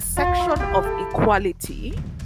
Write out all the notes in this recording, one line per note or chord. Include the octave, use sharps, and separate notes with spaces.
F4
E4
G4
A4